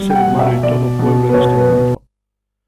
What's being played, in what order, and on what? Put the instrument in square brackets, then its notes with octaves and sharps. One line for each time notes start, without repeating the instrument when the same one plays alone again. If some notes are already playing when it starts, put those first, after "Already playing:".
Already playing: [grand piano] G3
G5
F#5
B2
E5
B2 D5
B2
B4
B2 C#5
B4
B2